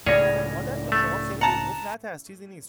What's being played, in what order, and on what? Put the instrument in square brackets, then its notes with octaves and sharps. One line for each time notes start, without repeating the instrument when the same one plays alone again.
[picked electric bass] C#2 A2 C#3 [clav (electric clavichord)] C#4 G#4 C#5 [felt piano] D5 A#6
[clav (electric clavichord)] A3
[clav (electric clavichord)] F#5 [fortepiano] A5 A#5